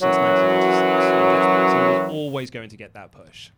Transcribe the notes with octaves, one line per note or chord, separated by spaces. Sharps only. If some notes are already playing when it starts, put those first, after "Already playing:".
F#2 E3 F#3